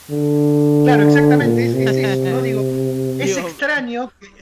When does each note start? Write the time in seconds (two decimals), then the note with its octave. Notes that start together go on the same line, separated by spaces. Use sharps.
0.10 D3
1.41 A#2
1.74 C3